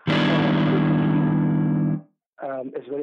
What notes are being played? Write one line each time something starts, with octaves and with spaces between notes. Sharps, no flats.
D#3 G3 B3 D4 E4